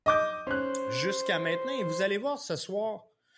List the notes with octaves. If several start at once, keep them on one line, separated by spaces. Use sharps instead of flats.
D#5 D6 G6
C#4 C5 F#6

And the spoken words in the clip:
jusqu'à maintenant, et vous allez voir ce soir,